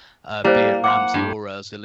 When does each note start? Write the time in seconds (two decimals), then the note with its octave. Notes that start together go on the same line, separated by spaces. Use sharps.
0.45 G3 A#3 E4 C5
0.84 F#5 C6 D6
1.14 G2